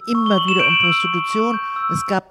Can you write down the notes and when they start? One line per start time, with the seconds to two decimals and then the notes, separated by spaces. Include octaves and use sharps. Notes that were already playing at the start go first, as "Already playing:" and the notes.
Already playing: E6
0.15 C#6
0.26 G7
0.37 C#6 F#7
0.48 E7
0.59 G6 D7 F#7
0.84 E6
1.07 C#6
1.30 C#6
1.54 G6
1.76 E6